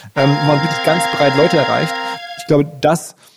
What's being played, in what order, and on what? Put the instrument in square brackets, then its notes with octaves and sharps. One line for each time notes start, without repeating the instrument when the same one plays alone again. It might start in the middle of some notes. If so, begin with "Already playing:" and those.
[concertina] C4 A#4 A#5 [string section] F5 G#6